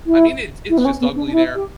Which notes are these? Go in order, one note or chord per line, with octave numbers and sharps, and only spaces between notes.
E4
E4
B3
C#4
B3
D4
D4
E4
G4